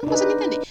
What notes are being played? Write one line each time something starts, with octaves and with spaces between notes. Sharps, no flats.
D4 D#4 B4